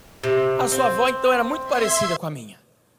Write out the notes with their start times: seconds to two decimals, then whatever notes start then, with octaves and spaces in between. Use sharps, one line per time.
0.24 C3
0.72 C4
1.64 E5 C6 G#6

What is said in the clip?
a sua avó então era muito parecida com a minha.